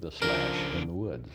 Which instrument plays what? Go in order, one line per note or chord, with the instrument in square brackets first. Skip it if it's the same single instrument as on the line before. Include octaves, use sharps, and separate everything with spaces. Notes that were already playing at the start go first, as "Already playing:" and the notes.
[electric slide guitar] C#3 D4 [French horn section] F3 [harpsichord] A#4